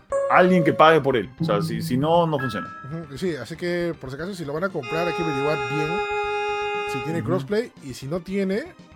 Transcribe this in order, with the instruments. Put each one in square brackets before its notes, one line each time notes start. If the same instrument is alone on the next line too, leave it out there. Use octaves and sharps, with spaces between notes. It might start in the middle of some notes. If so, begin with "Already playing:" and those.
[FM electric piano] C#5
[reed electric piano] G#2 D#3 E3
G2 E6 G#6
[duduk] G#4 [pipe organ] F5 D#6 F6